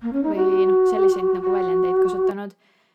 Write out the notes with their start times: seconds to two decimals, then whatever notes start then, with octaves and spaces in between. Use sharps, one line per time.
0.03 A#3
0.13 C#4
0.23 D#4
0.36 F#4
1.42 F#4